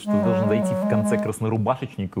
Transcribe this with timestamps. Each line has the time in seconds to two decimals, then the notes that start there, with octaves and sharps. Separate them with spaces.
0.05 G#3
0.24 F#3
0.44 G#3
0.63 F#3
0.83 G#3
1.02 G#3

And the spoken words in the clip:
что ты должен зайти в конце краснорубашечника